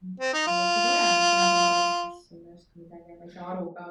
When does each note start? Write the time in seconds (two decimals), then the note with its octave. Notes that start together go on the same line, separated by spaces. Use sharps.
0.20 C4
0.34 D#4
0.47 F4